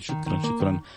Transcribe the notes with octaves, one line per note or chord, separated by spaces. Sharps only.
D#3
D#3
A#3
D#3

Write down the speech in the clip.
شكرا شكرا